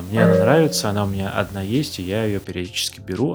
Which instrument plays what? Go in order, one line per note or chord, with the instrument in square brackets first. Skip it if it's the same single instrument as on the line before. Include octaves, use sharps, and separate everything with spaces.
[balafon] F3 A#4 C5 C#5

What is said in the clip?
Мне она нравится, она у меня одна есть, и я ее периодически беру.